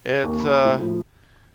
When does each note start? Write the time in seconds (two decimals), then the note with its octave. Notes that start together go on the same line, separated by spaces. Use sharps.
0.24 D#2
0.40 B5
0.65 A2
0.81 F3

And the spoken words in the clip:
It's uh